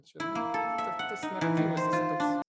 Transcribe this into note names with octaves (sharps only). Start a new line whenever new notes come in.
E4
A#3
A4
E5
F#5
D#4
E3
D#3
C5
F4
D4